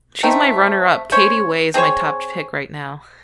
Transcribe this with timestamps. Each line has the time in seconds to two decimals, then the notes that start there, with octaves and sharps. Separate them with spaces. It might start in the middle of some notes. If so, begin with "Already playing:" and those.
0.23 A3 C4 D#4
1.12 C#4 C5 C#5
1.74 C4 G#4 C5 C#5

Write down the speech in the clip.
she's my runner up katie way is my top pick right now